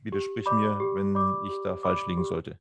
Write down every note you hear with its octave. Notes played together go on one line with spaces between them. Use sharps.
G4
D5 B5 D6
G4
D5 B5 D6
G4
D5 B5 D6
G4